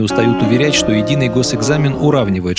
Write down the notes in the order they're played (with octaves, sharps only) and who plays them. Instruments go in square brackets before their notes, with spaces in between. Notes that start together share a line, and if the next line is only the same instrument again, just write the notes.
[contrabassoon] F#3 [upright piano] C#4
[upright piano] D#4
[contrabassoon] F3 [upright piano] D4
[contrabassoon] E3
F3
[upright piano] D4
D#4
[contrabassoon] D3
D3
C#3
C3
B2
[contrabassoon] A#2 [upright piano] F4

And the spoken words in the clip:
устают уверять, что единый госэкзамен уравнивает